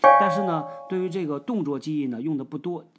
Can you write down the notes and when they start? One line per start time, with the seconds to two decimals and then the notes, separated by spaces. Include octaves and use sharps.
0.04 C#5 D5 F5 G5 G#5 C#6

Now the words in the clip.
但是呢，对于这个动作记忆呢，用的不多。